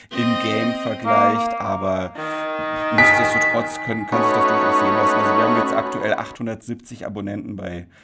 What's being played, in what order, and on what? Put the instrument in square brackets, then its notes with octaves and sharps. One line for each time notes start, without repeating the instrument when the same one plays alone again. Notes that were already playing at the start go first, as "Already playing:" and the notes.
[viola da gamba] C4 D#5
[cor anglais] A#3
[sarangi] D#3
[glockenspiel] G#5 [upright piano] B6
[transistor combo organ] A3 C#4 D#4 F#4 B4 C#5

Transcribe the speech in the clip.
im Game vergleicht. Aber nichtsdestotrotz können, kann sich das durchaus sehen lassen. Also wir haben jetzt aktuell 870 Abonnenten bei